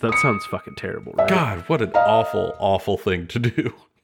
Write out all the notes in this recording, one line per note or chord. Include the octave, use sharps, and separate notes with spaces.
D#6 C#7
E5
D#5 F5 A#5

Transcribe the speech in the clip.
That sounds fucking terrible, right? God, what an awful, awful thing to do.